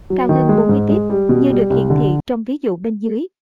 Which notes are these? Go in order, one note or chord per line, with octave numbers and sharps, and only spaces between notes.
F#3
D#3
G#3
G#2
G#3
G3
B2
G3
C2
D3